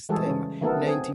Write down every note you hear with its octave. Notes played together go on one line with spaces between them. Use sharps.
E3 G3 G#3 F#4 G#4 A4
C#3 C#4
D#3 F#3 A3 B3 A4 A#4
C4 G#4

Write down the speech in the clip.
sicema 90